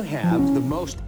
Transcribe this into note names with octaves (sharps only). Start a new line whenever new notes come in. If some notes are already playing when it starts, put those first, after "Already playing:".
F3
E4
C#4